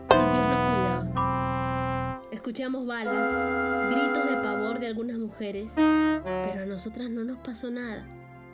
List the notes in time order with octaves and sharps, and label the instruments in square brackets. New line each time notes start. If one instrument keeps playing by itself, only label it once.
[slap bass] E1 F#3 [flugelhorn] B3 [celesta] D#4 E5 [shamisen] C5
[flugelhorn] C4 [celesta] B5 D6
[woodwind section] B3 C4 G#4 F5
[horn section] D#4
F#3